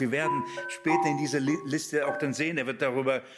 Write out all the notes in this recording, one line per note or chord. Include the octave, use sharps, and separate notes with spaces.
F4 B5
C#5
E4 F4 G5 C6 C#6 D#6
G4
C#4 C#5 D5 C#6